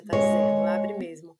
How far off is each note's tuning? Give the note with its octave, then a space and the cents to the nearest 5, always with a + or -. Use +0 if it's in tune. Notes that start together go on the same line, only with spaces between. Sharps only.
G#3 +0 C#5 +0